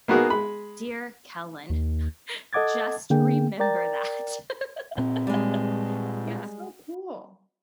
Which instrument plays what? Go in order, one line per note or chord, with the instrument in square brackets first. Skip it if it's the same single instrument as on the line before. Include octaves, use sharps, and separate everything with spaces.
[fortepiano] A#3 B3 D#4 F#4 G#4 A#4
G#3 B5
[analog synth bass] D#2
[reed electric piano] A4 D#5 F#5 D6 G#6 A6
D3 A#3 G#4 G5
A#4 D5 G5 A#5 A6
[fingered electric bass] A#2 C4
[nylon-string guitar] G3 G#3